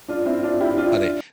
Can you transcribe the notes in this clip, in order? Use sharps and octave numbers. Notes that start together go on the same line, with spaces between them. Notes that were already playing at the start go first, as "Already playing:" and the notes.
D4 F4
C4 E4
D4 F4
E4 G4
D4 F4